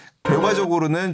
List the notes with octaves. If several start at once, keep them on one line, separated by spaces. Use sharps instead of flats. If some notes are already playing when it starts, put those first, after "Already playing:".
D3 G3 A#4 C5
A#4 C5